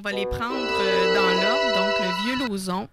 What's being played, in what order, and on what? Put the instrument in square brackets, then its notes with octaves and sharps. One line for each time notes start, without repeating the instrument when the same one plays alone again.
[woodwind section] B2
[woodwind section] C2 [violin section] B5 E6 F#6
[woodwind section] G4 B4 E5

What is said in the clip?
va les prendre euh, dans l'ordre, donc le Vieux Lauson,